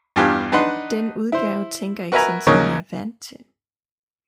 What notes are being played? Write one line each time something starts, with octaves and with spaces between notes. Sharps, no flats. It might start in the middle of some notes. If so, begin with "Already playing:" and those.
E2 G2 D4 F4 G4 G#5
D4 D#4 B4 F#5 C6
E4 C5
F#4 A#4 B4 E5 G#5 A#5
D#2 C#3 F#3 D#4 A#4 C#5